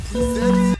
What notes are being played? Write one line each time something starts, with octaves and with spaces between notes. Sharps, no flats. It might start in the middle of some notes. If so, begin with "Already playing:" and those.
A#3 B4
F#3 B4